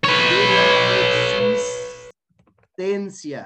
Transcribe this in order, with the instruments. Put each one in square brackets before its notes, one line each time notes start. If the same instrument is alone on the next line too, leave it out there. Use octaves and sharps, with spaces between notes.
[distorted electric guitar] B4 C#5